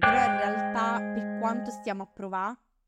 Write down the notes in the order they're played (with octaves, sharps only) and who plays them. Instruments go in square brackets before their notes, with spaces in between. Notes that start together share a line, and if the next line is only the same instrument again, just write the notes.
[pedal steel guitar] G#3 C5 G5 D6 F#6